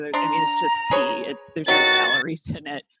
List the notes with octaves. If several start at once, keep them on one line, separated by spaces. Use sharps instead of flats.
D4 A#5 C6
G#4 B4 C#5
D#3 F#3 F#4 A6